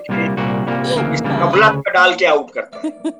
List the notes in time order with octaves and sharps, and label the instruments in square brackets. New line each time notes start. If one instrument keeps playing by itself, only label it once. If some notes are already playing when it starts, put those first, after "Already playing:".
[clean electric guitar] C2 A#2 G3 A#3
C2 A#2 G3 A#3 F#4
C2 A#2 G3 A#3
D2 C#3 E3 G3 A#3
D2 C#3 E3 G3 A#3
D2 C#3 B4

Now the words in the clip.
के इस हाँ। डाल के आउट करता है।